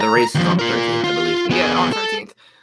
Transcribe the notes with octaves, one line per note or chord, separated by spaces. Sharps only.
A#5
D#2 F3
F4 A#4
F4
B3 G#4
A4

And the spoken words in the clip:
the race is on the thirteenth, I believe. Yeah, on thirteenth.